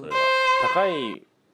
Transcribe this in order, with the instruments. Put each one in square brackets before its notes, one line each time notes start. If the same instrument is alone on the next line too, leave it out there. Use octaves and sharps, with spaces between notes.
[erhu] C5